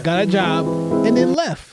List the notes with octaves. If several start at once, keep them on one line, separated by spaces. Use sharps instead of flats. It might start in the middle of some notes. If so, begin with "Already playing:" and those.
E3
G#3 C4 E4
E3
G#3 C4 E4
F3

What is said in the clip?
got a job, and then left.